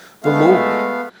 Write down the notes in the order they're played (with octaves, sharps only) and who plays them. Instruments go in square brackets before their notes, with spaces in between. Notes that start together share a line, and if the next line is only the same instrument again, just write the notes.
[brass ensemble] G#3 A3 [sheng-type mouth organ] B3 F5